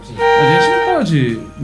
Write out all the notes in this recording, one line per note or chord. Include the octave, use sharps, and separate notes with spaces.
A#4 G5